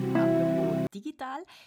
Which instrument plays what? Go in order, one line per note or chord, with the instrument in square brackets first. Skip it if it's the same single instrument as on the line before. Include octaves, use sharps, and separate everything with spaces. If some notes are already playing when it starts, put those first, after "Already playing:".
Already playing: [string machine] C3 E3 G3 C4 F#4
[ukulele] E4